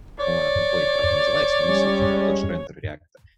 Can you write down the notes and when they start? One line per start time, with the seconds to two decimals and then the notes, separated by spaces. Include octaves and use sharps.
0.19 C#5 D5
1.68 G3 G#3 C#4